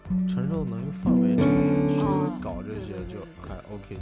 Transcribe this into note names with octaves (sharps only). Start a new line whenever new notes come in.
F#3
F#3 B3 E4
D3 C#4